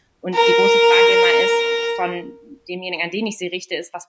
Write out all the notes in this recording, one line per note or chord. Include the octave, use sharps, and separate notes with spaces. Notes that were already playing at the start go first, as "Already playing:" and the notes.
A#4